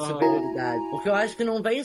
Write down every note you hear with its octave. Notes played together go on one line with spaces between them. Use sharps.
E4 F#4 G#5 A#5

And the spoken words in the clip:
Aham. superioridade. Porque eu acho que não vem